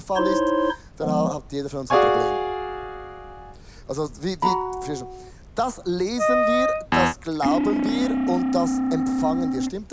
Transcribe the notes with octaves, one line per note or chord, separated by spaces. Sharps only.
D#4 E4 C5 C#5 C6
F3 G#3 B3
F#4 G#4 D5 F5 G#5 C#6
F#4 F#5 A#5 B5
D#5
E2
C4 D4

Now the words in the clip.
Fall ist, dann hat jeder von uns ein Problem. Also wie, wie, das lesen wir, das glauben wir und das empfangen wir. Stimmt